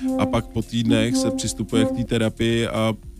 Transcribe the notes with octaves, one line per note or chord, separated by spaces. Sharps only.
C4
C#4
C4
C4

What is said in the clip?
a pak po týdnech se přistupuje k té terapii a